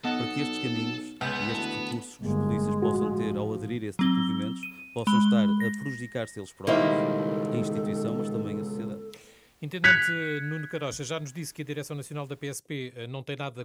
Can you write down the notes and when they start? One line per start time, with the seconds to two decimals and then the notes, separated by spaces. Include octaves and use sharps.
0.04 B1 B3 A4 D#5 F#5
1.21 C#2 B3 G6
1.54 D2 E3 A5
2.21 G1 G#3 A#3
2.82 A1 F3 F#4
3.99 F#3 C4 G7
4.63 D#7
5.07 G#3 B5 G7
5.60 A#6
6.67 C#2 B2 D#3 G3 A#3 E4 A4 C5
9.84 F#6 G#6 B6 C#7 F7